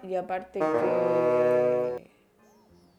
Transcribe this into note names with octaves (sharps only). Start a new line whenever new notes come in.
D#3
A#2
B2